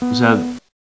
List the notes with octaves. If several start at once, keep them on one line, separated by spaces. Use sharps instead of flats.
B3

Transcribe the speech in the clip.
O sea,